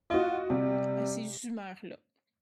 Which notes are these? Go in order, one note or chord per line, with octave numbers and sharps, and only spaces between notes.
F4 F#4 D#5
C3 G3